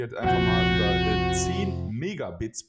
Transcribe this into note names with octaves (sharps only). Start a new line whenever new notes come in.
A#1 F2 C3 F3 F#4 F#5 G6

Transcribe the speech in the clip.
halt einfach mal über äh, 10 Megabits